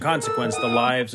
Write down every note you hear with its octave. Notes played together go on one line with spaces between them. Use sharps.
A#4
A4 E6
D#5
F#5 D#6
F5
E5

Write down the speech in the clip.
consequence, the lives